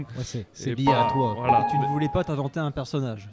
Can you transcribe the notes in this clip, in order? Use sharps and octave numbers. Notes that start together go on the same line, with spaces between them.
A#5
G#5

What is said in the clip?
Ouais, c'est lié à toi. Voilà. Et tu ne voulais pas t'inventer un personnage.